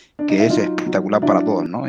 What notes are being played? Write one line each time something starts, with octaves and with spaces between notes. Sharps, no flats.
D4
D#4
E4
F#3 D#4 F4
F#3
F#3 D4 E4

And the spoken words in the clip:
que es espectacular para todos, ¿no?